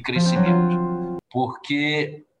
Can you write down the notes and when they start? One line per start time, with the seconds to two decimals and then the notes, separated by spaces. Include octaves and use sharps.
0.15 F3
0.25 C4
0.36 F#3
0.46 F4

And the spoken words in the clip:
crescimento. Porque